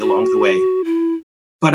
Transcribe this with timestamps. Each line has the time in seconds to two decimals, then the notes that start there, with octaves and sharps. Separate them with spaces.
0.01 F#4
0.85 E4